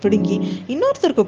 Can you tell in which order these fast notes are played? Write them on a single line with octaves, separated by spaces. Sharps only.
C#4 G#3 F3 D#3 F#3